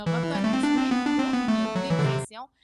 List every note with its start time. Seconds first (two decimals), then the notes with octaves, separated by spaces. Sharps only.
0.06 E3
0.35 G3
0.44 A3
0.53 C4
0.63 D4
0.77 C4
0.91 B3
1.06 D4
1.19 C4
1.33 B3
1.48 A3
1.75 F#3
1.90 E3
1.99 D3
2.04 C3